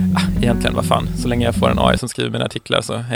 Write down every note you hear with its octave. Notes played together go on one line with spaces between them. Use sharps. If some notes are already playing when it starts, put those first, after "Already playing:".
Already playing: F#2 F#3
E3
F#1
G#3
F#3 B3
F#2
E3
F#1
B3
F#2
F#3 G#3
C#2
F#3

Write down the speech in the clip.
egentligen, vad fan, så länge jag får en AI som skriver mina artiklar så är